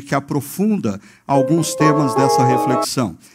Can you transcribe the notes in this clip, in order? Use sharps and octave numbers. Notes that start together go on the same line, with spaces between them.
C5
C6
A3 E4 C#5 C6
G#4 A#4
D#4 C#5 D#6
D#5 E5 C#6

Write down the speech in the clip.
que aprofunda alguns temas dessa reflexão.